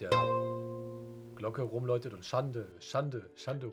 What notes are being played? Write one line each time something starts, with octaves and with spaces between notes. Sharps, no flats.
A#2 C5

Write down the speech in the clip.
der Glocke rumläutet und Schande, Schande, Schande.